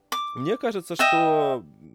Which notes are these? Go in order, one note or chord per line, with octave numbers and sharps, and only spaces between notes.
D6
D#5 E5 G5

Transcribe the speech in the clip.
мне кажется, что